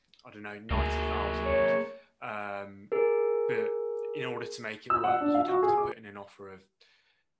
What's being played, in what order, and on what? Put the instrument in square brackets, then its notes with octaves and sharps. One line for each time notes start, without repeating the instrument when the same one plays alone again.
[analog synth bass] D2 [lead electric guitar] A#3 G#4
[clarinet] C#5
[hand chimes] G#4 A#4
[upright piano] E6
F#5
D4
F5
F#4
G#4
D6